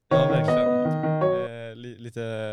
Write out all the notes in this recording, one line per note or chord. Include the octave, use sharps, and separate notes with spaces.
D#3 C#5
D#3
B3 D#5
B3
D#3
D#3
F#3 C#5